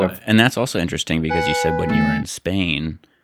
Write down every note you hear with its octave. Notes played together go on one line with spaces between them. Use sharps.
B4 F#5 G#5
D3 A3 A4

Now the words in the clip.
well, of. And that's also interesting because you said when you were in Spain,